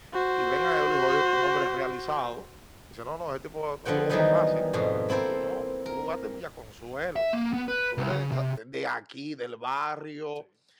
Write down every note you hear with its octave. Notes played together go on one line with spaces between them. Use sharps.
F#4 C5
D3 F3 B3 F#5 G5
D#3 E3 F#3 G3 B3 D#4
F2 G#2 B2 F5
A#3 C4 E4 A4 C5
A#4
E5
A#3
B3
B4
C2
C#3
C3